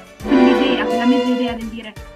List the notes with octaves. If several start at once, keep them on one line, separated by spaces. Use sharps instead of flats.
A3 D4 F4 F#4 B4 G5
B4 F5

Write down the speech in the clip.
quell'idea, quella mezza idea del dire